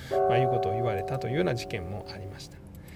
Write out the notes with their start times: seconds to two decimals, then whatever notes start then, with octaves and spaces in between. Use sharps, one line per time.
0.11 G4 C#5 D5 E5 F#5